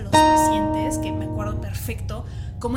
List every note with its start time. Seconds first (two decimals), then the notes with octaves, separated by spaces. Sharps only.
0.13 A#2 D#4 A#5